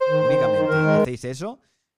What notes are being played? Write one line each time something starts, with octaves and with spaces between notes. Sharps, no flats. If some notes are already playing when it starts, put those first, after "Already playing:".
Already playing: C5
D#3
D#3
D#3
D#3
D#3 A#4
G#3